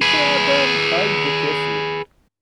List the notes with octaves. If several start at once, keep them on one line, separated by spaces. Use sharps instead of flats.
G#4 B4